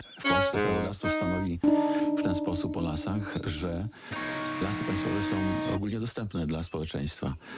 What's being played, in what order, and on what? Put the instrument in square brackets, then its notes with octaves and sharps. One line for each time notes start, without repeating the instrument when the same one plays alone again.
[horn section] C#4
G#2
D#4
[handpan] D4 D#4
[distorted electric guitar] D#4 C#5